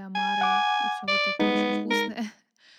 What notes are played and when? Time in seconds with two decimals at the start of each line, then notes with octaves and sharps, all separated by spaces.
0.15 G#5
0.41 F#5 D6
1.08 D5
1.39 G#3 B3 D#4
1.90 A#4